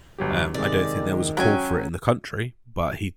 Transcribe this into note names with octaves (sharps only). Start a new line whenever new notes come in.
G1 F#3 G4
C3 D#3 G#3 D5
F#3 C#4 G5 G#5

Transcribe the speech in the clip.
Um, I don't think there was a call for it in the country, but he